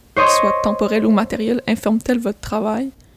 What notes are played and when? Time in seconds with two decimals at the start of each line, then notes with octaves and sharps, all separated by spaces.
0.16 C5 C#5 D#5 C6